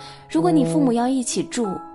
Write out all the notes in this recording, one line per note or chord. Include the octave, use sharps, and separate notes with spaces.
E3